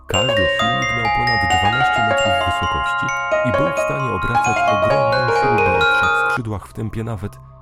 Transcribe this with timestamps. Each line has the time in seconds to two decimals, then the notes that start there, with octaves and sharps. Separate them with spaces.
0.14 C5 F7
0.29 C#5
0.37 A#6
0.59 F5 D#6
0.82 C7
1.05 G#5
1.27 A#6
1.50 F#5 F7
1.65 G#5
1.73 F6
1.80 F#5
1.96 F5 F7
2.11 C#5
2.18 F7
2.25 F5
2.41 F5 C6
2.63 C6
2.86 F6
3.09 C#7
3.31 D#5 D#7
3.54 C#5 C#6
3.67 C#5
3.77 D#5 D#7
4.00 C6
4.22 F6
4.35 G#5
4.44 F#5 D#7
4.56 F5
4.67 D#5 C#6
4.82 D#5
4.90 C#5 G#5
5.12 C5 F#6
5.28 A#4
5.36 G#5
5.42 G#4
5.58 A#4 D#7
5.66 C5
5.74 A#4
5.81 F6
6.03 D#6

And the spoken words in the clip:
Każdy silnik miał ponad 12 metrów wysokości i był w stanie obracać ogromną śrubę o trzech skrzydłach w tempie nawet